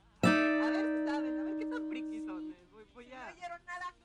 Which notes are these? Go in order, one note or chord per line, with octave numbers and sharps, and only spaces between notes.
D#4 D5 E5